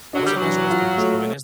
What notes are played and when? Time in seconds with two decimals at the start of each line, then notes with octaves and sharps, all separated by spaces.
0.13 F#3 D4
0.25 G3
0.35 F#3
0.41 E3
0.70 F4
0.98 A3